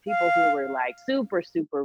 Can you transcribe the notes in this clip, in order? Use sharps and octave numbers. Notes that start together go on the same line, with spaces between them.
F5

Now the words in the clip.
people who were like super, super